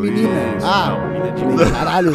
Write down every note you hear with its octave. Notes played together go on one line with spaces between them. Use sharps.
G#2
F#2 A#4 C#5
G#3
C#2
C#2
D#2 A#4 C#5
F#3 C#5 F5
F#3 A#4 C#5
G#2 F#4 A#4
F3 F#4 A#4
A#2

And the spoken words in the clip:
menina. Isso, ah, não, a mina de falei, mineiro. caralho.